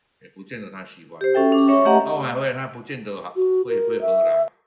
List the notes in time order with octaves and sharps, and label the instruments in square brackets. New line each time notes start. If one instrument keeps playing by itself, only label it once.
[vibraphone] G4 C5
C#4 F#4 A4 E5 G5
C#4 D6
C#5 E5 C#6
A3 G4 D#5 E5 F#5 A#5
[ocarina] F#4
A#4
E5